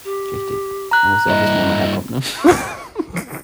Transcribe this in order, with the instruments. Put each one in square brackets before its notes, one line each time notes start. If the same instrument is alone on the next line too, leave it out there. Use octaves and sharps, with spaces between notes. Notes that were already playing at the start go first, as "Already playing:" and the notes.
[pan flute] G4
[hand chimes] A#5 F#6
[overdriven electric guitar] G2 E4 [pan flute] D#5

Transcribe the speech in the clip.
Richtig. Man muss ja auch wissen, wo man herkommt, ne?